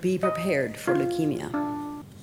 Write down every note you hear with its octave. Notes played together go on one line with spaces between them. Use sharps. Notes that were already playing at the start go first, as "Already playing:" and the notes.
D#5
F4
D4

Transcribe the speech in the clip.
Be Prepared for Leukemia.